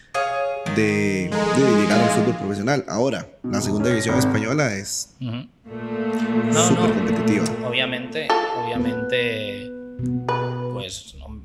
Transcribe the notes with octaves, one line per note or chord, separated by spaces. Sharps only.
G#4 C#5 F5
D#3
F3 G#3 A4 A#5
A#2 F3 D#4 F4 G#4 F5
B2
E1
C#4
A#6
G#1
A#2 A3
F4 A4
B3 B4
B2 B3
B4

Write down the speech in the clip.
de, llegar al fútbol profesional. Ahora, la segunda división española es súper competitiva. Obviamente, obviamente, pues